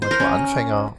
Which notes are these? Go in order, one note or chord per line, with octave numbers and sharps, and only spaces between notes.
C5
A#4
C#4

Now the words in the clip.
manchmal Anfänger